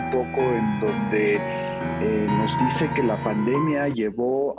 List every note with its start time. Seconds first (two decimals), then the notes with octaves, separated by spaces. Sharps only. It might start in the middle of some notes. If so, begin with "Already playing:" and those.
Already playing: E2 F#3 G5
0.39 C#3 G#5
0.87 A#3
1.35 F#3
1.81 E2
2.28 C#3 A#5
2.53 A#5
2.60 A5
2.75 A#3
2.91 A#5
3.22 F3 B5
3.54 C6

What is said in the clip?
poco en donde eh, nos dice que la pandemia llevó